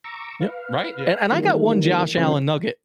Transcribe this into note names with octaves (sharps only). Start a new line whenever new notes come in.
A#5 C#6 D6 E6
B4 F5
D#3 E3 G3 A#3
C#3 F3 A3 C#4 F4 C5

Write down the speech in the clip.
Yep. Right. Yeah. And, and I got one Josh Allen nugget.